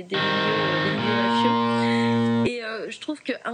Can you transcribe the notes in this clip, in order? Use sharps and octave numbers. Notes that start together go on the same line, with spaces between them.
D#3 C4
A#2